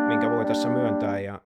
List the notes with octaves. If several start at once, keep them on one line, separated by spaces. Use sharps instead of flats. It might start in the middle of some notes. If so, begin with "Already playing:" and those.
Already playing: G3 A#3 D4
G3 A#3 D4